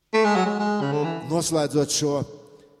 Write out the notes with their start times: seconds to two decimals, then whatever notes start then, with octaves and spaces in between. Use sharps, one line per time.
0.14 A3
0.25 G#3
0.36 F#3
0.46 G#3
0.59 G#3
0.81 C#3
0.92 D3
1.04 E3